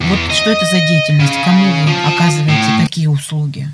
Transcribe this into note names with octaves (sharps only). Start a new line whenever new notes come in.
E2
D#5
C#3
F3
A2